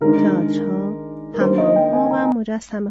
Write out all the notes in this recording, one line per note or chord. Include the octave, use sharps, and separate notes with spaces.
D#3 G#3 D4 A#4
A#4
D#3 A#3 D4 C5
D#5
G5
G#5
A#5